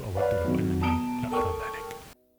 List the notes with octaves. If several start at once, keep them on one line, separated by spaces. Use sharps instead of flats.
B4 C#5 D5 F5 B5
F2 D#3 F#3
B2 A5 A#5 D#6 D7 G7
A4 A#4 G5 C#6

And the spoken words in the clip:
أود لو أنني لا أرى ذلك.